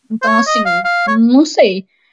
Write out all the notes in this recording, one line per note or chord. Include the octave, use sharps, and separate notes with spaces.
C5
C#5
D#5
F5
F5
C#5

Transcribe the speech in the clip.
Então, assim, não sei.